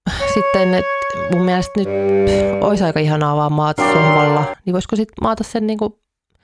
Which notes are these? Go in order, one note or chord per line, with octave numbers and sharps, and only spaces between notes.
C#5
G2
F#3 D4 G4 A#4 D5 F5 C6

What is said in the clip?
sitten, että mun mielestä nyt olisi aika ihanaa vaan maata sohvalla, niin voisiko sitten maata sen niin kuin